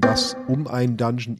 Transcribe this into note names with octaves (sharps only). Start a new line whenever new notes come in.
C4